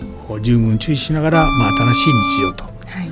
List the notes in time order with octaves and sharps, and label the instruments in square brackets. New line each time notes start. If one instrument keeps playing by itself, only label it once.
[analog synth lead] C#4 [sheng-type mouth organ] D6